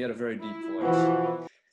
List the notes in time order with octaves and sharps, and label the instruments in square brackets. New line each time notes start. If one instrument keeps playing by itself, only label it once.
[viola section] E4
[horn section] B2 F3 F#4 [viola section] E3